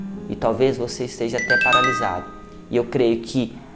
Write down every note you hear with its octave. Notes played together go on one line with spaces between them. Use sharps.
B6
G6
E7
D#6
B6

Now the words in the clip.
E talvez você esteja até paralisado. E eu creio que